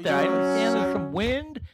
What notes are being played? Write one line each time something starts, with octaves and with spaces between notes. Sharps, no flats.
F#3 C#4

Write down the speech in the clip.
there? I understand there's some wind,